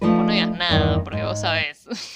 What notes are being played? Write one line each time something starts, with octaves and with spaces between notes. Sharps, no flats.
F3 A3 D4 D#4 B4
E2 G2 D#3
G#2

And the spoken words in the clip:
Vos no digas nada, porque vos sabés.